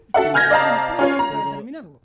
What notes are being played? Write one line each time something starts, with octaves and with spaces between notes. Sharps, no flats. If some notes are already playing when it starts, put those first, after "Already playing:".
F#4 A4 E5 F#5
G#5 F6 G6 G#6 A#6
D5 D#5 F5 A5 A#5
C#4 F4 C#5
A#5